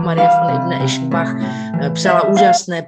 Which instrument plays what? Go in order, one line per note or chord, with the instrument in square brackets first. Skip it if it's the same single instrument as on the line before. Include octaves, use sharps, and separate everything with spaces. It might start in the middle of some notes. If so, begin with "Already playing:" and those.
Already playing: [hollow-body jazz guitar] E3
G3 F5
C3
C3
A2
A2
E3
G3 E5
A2 F5